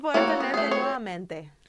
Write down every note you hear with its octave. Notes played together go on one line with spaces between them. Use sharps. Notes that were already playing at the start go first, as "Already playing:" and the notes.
A#3 E4 F#4 C#5
B3
A3 G#4
C#5